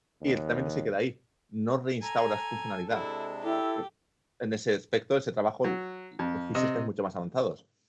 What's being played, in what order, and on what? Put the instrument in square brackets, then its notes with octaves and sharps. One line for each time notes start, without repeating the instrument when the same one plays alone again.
[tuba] D#2
[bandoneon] A4 [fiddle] G#5 [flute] A#5
[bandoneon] C3 G#3 D4 [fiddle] E4 [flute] A4
[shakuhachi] E4 [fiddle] G4 [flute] A4
[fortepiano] F#3
F2
C3 D#5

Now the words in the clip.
y el tratamiento se queda ahí. No reinstauras funcionalidad. En ese aspecto, ese trabajo, los fisios están mucho más avanzados.